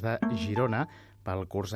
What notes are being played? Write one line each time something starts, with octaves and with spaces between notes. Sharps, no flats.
A3 A#3
A5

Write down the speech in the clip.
de Girona pel curs